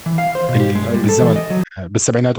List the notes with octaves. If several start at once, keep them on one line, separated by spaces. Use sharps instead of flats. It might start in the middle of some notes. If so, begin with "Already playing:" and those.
E3
F5
C5
B2
G4
G#3
G3
A4
E3
D#5
F#3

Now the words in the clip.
بال- أيوة بالزمن بالسبعينات